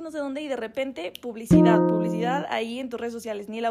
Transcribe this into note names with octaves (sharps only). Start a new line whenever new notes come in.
F3 D#4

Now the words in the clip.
no sé dónde y de repente publicidad, publicidad ahí en tus redes sociales, ni la